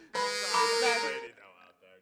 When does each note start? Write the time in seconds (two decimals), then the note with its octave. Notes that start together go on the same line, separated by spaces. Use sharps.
0.15 G#3 B4 B5
0.54 A#4 B5 D6
0.86 D7